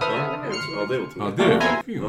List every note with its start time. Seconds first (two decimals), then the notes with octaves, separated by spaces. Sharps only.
0.01 A4 B4 C5 E5 D#6 F6
0.50 C6 F6 C#7
1.39 G3 A3 A#3 F4 F#4
1.60 B3 E4 A4 G#5 A#5 C6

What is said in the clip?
Ja, det är mer ja, otroligt. det är Ja, otroligt. det är verkligen Ja.